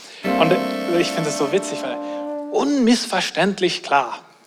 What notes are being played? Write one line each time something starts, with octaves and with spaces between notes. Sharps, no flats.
G3 A3 A#3 C4 D4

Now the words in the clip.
Und ich finde es so witzig, weil unmissverständlich klar